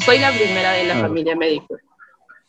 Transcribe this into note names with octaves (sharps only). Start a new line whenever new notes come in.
E4 C#5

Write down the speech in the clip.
Soy la primera de la familia médica.